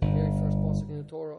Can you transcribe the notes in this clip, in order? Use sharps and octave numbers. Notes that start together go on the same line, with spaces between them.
G1